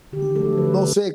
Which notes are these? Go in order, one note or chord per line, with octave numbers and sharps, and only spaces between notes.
D3 G4
F#3 A3 A4
D3 B4
A4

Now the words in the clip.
no sé,